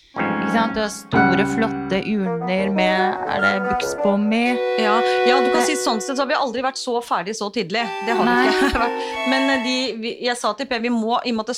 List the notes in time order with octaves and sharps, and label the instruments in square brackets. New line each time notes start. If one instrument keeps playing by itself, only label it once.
[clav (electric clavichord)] A1 F2 G#2 [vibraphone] F#3 G#3 C5 [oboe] C#4
[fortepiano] C#2 G3 F#5 F#6
[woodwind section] A#3
B3
D#2
D#4
F#4
F#3
D3
F6
B3
B3
C#2
D4
[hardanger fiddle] F#4 B4
G4 A5
[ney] F#4
[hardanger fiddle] D#4
[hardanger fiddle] C4 A#4 [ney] A5
[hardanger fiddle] E5 C#6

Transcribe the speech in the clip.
Ikke sant? Du har store, flotte urner med Er det buksbom i? Ja, ja, du kan Det- si sånn sett så har vi aldri vært så ferdig så tidlig. Det har Nei. vi ikke vært. Men eh, de, vi, jeg sa til Per, vi må, i og med at det